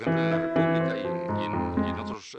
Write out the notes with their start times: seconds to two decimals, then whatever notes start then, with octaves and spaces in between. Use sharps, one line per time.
0.07 E3
0.31 E4
0.56 E3
0.80 C4
1.05 F3
1.29 G#2
1.53 F2
1.77 G#3